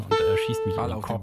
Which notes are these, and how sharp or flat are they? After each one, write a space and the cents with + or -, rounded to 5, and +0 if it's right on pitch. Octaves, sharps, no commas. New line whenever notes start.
A4 +10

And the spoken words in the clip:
und er schießt mich Alle auf Kopf.